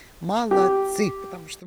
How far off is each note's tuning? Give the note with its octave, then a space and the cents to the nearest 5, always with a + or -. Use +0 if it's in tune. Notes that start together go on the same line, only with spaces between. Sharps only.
G4 -10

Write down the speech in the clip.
молодцы. Потому что